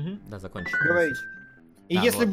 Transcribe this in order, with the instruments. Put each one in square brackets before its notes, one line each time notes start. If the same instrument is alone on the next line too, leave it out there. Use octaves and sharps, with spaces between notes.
[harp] A6
B6
F#6
G6